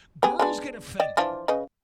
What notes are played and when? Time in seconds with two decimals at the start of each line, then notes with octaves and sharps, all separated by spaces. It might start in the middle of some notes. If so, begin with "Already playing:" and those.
0.23 B3 G4 G#4
0.39 G#3 B3 D4
1.00 D5 D#5 G5
1.17 E3 F3 D4
1.48 C#3 B4 D#5